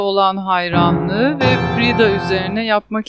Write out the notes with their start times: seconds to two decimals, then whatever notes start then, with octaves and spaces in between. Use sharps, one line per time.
0.73 D2 C#3 E3
1.41 F1 E2 A#2 G5 A5